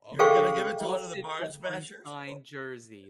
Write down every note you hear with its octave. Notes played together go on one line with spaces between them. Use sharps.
G#4 A4 C5 F5 G5 C#6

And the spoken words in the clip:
Okay. You're gonna give it to one of the Barnes bashers? Fine jersey.